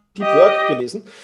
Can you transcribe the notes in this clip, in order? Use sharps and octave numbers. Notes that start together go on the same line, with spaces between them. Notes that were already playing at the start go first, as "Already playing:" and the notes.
G4 D#5